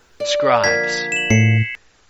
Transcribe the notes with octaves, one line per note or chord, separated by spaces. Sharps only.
D5
D3 F3 A#3 G#6 B6
E7 F#7
A2 C7 C#7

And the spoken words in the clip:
scribes.